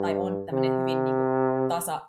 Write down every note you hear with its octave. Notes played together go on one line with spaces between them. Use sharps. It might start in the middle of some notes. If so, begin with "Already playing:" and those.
Already playing: G2
C3